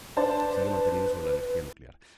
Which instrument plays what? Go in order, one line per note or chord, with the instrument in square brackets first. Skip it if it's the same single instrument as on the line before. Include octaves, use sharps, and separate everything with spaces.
[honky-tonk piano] D4 C5 A5 [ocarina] B4